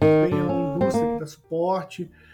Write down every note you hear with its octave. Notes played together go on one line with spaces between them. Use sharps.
D#3
D3
C#4
C4
A#3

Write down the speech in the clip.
tenham uma indústria que dá suporte,